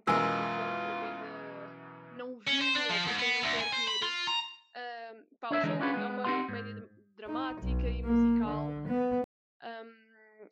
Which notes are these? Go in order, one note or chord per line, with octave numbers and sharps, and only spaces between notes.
F#2 B2 E3 G#3 F4 A#4 G#5 E6
C#4
C5
D4
F3
G#2
B3
D2
G#5
C5
B5
F4
A#5
D4 C#5 E5
D3 E3 G#3 D#4
C#4 D4 F4 F#4 G#4 B4
G#3 B3
C4 D#4 F4 G4 F#5 C6
G#2
D#4
B1
A#3
D3
B3